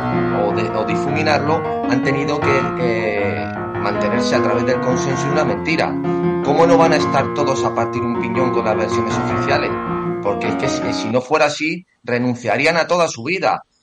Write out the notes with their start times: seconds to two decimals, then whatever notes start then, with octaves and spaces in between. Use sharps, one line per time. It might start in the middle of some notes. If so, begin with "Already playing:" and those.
Already playing: B1
0.12 F3
0.31 A#3
0.50 A#1
0.69 A#3
0.89 F3
1.07 G#2
1.27 A#3
1.46 D#3
1.64 A#3
1.83 C#4
2.03 D#3
2.22 D#3
2.42 A#1
2.60 F3
2.79 F3
2.98 A#3
3.17 G#2
3.37 G#2
3.56 A#1
3.75 A#1
3.95 G#3
4.13 B3
4.33 A#2
4.51 B3
4.71 F#1
4.90 F3
5.10 F#1
5.28 F3
5.48 F2
5.67 F3
5.85 C#3
6.04 F3
6.23 F3
6.43 F#2
6.62 C#3
6.81 F3
7.00 A#2
7.19 A#2
7.38 A#2
7.57 A#2
7.76 A#2
7.96 A#2
8.15 F#3
8.35 A#2
8.54 F#3
8.72 A#2
8.91 A#2
9.10 B1
9.30 A#1
9.49 A#1
9.68 A#2
9.86 F3
10.05 F3
10.25 A#3
10.44 F#2
10.63 D#4
10.82 F#2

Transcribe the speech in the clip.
o, difuminarlo han tenido que eh, mantenerse a través del consenso y una mentira. ¿Cómo no van a estar todos a partir un piñón con las versiones oficiales? Porque es que si no fuera así, renunciarían a toda su vida.